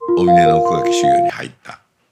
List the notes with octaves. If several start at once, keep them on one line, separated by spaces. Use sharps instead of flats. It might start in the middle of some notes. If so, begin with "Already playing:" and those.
Already playing: A#4 C6
F4
F5
A#4
C6
F4
F5